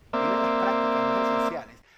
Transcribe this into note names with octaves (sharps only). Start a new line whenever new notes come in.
A#3 C4 D5 E5